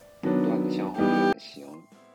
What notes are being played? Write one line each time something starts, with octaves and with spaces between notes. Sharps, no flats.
D#3 F#3 B3 D4
E3 G3 B3 D#4 G4